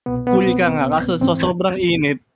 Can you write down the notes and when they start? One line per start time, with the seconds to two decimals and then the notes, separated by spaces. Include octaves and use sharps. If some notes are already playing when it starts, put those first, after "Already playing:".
0.06 C2 B2 B3
0.27 B3
0.35 C4
1.21 G#2 E3 C4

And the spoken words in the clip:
cool ka nga. Kaso so, sobrang init,